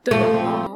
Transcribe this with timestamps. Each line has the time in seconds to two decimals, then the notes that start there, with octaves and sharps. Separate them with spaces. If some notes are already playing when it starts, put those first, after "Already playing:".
0.11 F3 A3
0.34 C4